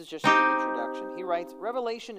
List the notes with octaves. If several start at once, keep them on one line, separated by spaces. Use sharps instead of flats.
C4 D#4 G4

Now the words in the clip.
is just in the introduction, he writes, Revelation